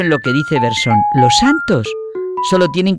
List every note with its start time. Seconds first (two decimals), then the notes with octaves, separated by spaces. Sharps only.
0.02 A6
0.25 F6
0.56 A5
0.77 C7
0.90 G#5
1.18 G#5
1.46 F6
1.86 A4
2.15 F#4
2.37 B5